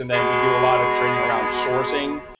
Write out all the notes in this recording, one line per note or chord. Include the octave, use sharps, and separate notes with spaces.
B2 G#3